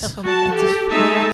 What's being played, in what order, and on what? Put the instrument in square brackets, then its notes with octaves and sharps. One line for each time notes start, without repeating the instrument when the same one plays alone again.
[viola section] F#4 A5
G4 A4
G#3 A3 D#4 G#4 E5 A5